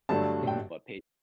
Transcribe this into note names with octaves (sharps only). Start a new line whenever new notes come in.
G2 D3 F#3 A3 D4 A5
G5